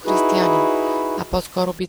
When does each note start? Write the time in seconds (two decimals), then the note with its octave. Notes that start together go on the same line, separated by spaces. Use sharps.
0.06 D#4 E4 F#4 G#4 B4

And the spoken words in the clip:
християнин? А по-скоро би